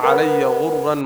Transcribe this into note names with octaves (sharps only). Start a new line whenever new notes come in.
A#4 B4 F#5